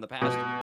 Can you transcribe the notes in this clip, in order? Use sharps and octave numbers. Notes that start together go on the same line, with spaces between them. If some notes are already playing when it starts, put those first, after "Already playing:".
B2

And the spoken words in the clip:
the past,